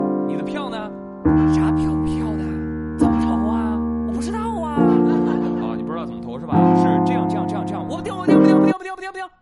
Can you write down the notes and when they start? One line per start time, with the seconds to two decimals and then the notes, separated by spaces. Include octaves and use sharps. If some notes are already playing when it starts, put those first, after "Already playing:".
Already playing: D3 G3 C4 F4
1.25 D#2 D#3 A#3
3.00 D#2 D#3 A#3 D#4
4.76 D3 F3 A#3 F4 A#4
6.52 G#2 F3 C4
8.27 D#3 G3 C4 D#4 A#4